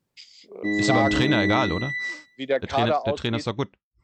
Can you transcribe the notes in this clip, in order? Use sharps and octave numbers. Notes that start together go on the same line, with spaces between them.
G#2 B6